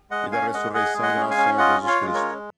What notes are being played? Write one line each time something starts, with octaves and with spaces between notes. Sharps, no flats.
G#3 D#5 F#5
C#4 F5 G#5
G#3 D#5 F#5
G#4 D#5 F#5
G#3
D#5 F#5
C#4
F5 G#5
C#4
F4 D#5 F#5
F4
C#5 F5
G#3
A#4 C#5
C#4